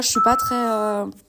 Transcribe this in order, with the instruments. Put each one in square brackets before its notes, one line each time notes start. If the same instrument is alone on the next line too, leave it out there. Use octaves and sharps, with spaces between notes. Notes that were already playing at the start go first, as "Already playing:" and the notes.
[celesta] E6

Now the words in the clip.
je suis pas très. Euh,